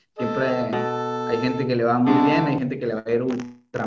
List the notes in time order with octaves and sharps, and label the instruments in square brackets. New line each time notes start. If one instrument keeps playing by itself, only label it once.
[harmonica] A4 D#5
[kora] B2 [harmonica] A4
[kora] D3 G#3 [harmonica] A3 A5 D6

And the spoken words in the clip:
Siempre hay gente que le va muy bien, hay gente que le va a ir ultra